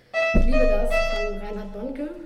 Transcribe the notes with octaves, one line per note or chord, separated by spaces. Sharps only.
E5
D#5
E5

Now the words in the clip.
ich liebe das, von Reinhard Bonke.